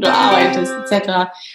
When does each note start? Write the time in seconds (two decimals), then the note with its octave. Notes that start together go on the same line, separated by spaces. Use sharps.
0.05 C4
0.13 B3
0.22 C4
0.31 G4
0.40 C4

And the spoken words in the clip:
du arbeitest, etc.